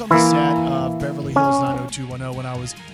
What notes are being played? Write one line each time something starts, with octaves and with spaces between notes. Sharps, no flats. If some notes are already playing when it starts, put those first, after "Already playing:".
E3 A#3 E4
C#4